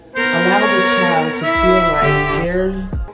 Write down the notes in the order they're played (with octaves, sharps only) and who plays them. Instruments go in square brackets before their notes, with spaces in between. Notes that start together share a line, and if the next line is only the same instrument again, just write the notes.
[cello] B3 A#4 [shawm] C5
[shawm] C#5
[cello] E4 [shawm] E5
[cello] D3 G4